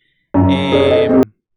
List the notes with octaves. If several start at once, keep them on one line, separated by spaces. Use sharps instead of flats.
F#2
G#4 C5 C#5
A4 D#5
C4 G4